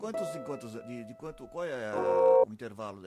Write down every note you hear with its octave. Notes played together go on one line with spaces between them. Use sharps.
E5
F#4 A#4 C5